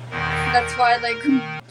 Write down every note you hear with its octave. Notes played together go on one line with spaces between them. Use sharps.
E2 D#3 A#4
D#3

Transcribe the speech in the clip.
that's why like you